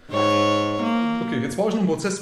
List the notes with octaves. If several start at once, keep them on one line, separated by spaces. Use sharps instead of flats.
G#2 C#5
A#3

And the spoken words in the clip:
Nein, verstanden. Okay, jetzt brauche ich noch einen Prozess.